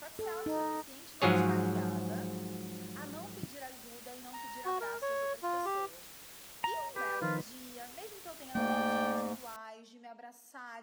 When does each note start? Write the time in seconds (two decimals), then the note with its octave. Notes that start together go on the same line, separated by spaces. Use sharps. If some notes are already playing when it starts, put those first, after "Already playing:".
0.19 A4
0.46 D#4
1.22 G#2 F3 F#3 G#4 C#5
4.34 A#5
4.65 F#4
4.81 A#4
5.02 C#5
5.43 F4
5.65 G4
6.64 A#5
6.96 G4 B4
7.22 D#3 F3 F4
8.55 G#2 A3 A#3 D5 G5